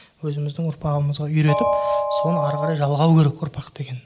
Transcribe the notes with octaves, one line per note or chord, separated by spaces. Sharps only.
D5 D#5 G#5 C6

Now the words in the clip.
өзіміздің ұрпағымызға үйретіп соны ары қарай жалғау керек ұрпақ деген.